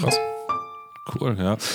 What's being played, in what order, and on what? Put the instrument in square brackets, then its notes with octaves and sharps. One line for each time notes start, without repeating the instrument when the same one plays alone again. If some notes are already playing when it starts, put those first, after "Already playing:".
[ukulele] A4 F5 G#5
[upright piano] D6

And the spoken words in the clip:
Krass. Cool, ja.